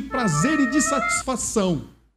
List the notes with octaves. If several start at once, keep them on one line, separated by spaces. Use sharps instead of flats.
A4
D5
D#5
D#5
E5
F5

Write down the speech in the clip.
prazer e de satisfação,